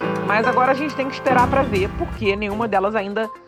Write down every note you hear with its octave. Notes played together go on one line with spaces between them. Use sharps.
A2 E3 G3 B4
B4
C5
C3 E3 G3 C#5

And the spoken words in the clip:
Mas agora a gente tem que esperar para ver, porque nenhuma delas ainda